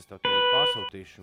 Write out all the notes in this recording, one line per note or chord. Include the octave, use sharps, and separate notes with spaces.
B4